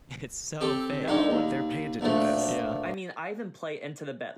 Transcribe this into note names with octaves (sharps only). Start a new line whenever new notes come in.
C4 G4 A4
D3 G#3 D#4
D#2
D2 A#2 A3